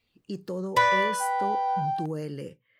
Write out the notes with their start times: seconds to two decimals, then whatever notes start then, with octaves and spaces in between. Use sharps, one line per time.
0.77 B4 D5
1.20 G5